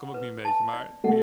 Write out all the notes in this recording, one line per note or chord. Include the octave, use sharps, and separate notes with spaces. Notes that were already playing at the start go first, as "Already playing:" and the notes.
Already playing: F#5
B4
A5
D5
A3 F#5